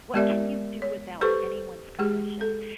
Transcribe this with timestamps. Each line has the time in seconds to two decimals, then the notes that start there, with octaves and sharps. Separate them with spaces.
0.14 G#3 B3 G4 A#4 D5 E5
0.82 C#5
1.21 G4 A4 B4 C5 C#6
1.99 G#3 G4 G#4
2.41 A4